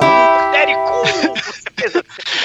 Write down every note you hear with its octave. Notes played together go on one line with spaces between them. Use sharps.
E4 G4